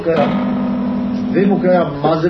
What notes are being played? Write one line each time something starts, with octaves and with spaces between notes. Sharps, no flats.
G3 G#3 B3 C5 D#5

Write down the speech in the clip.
קיים, ואם הוא קיים, מה זה